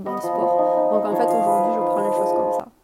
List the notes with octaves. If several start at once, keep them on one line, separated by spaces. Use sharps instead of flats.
B3 D#5
F3
F3
D#4
D#4
D#4
F3 C#5
F3 F5
F3 B4
D#4
F3
F3
G#3 D#5
F4